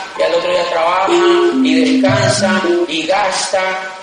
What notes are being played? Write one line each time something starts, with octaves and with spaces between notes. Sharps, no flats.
A5 C6
F4 G#4
C4
A2 C3 D#5 E5 G6
G#3 F#6
E4 F4 C5